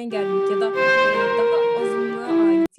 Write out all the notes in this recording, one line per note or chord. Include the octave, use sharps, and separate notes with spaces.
G4
C5
A#4
G4
E4